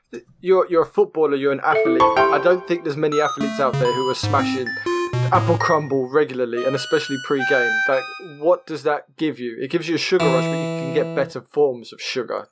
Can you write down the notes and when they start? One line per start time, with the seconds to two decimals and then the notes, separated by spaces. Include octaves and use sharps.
1.72 A4 E5
1.85 E4
2.00 C5 A5 B5 C#6
2.17 G4 E5 G5 C6
3.12 E6
3.25 D#6
3.41 A3
3.73 C#3
3.85 B5
4.23 G#2
4.39 C4
4.66 A6
4.86 F4
5.13 B2
5.35 A2
5.60 A#6
6.56 D#5
6.77 F#6
7.39 G5
7.92 D#6
10.20 E3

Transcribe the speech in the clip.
You're you're a footballer, you're an athlete. I don't think there's many athletes out there who are smashing apple crumble regularly and especially pre-game. Like, what does that give you? It gives you a sugar rush, but you can get better forms of sugar.